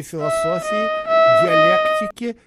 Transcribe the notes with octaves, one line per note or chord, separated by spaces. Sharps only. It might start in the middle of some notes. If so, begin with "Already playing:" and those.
E5
D#5
E5
D#5